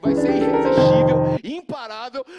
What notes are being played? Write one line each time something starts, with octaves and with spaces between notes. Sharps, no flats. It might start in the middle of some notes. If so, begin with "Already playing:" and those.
C#2 C#3 E3 C#4
D4
G4
A4
A#4
C5
F2 C3 D#3 C5